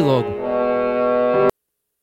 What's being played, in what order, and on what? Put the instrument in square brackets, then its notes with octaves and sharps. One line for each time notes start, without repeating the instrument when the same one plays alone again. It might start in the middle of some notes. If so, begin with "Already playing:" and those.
Already playing: [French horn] A#2 [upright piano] G#3
[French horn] B2
[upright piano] G3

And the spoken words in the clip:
logo.